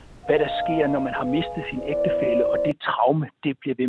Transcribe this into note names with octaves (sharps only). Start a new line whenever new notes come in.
D4 G#4 B4 D#5 F5
G#4 B4
B3 E4 C5 D5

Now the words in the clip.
hvad der sker, når man har mistet sin ægtefælle, og det traume, det bliver ved